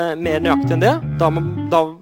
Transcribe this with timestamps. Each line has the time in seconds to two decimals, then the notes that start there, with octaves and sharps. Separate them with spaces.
0.24 E2
0.43 C#4
0.63 B2
1.02 D2
1.45 G#2
1.57 D4